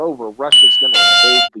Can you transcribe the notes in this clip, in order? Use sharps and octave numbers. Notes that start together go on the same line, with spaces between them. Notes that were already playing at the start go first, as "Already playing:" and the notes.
F#7
F5